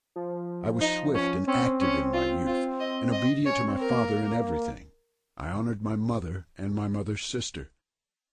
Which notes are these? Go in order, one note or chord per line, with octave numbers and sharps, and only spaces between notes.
F3
D#4
C#4
C4 C#4
C#4
F4
F4
D#5
D#5
C#4 C#5
C4
A#4
A#3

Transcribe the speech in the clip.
I was swift and active in my youth, and obedient to my father in everything. I honored my mother and my mother's sister.